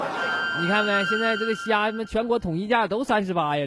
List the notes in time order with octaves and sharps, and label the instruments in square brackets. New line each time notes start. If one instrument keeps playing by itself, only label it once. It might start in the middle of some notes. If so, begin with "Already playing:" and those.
[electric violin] F6 G6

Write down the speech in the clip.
你看没？现在这个虾，全国统一价都三十八呀！